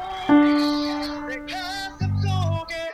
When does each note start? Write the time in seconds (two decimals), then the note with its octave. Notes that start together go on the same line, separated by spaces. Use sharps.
0.29 D4
2.01 G1